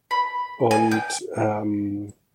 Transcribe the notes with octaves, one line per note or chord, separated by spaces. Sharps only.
B5
G#5
G5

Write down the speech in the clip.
Und ähm,